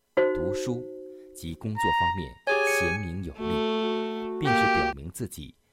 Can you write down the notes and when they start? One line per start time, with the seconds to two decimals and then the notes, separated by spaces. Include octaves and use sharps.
0.17 D#4 F#4 C5
1.78 A#5
2.47 G4 G#4 C#5 G#5
2.67 C#7
3.39 A3 F#4
3.82 F#4
4.45 A#3 G4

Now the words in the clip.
读书及工作方面贤明有力，便是表明自己